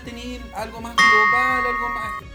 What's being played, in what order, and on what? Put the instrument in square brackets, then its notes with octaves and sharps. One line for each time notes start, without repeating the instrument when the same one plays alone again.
[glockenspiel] C#6 D#6 A#6 C7